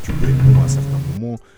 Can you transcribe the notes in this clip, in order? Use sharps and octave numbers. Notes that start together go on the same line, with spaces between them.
D#3
C#3
C3
C#3